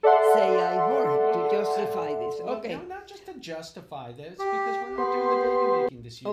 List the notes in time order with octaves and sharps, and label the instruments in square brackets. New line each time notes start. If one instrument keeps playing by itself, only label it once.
[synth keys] A4 D5 E5 F#5 C6
[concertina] G4
[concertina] B3 [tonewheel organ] G4 B4 C6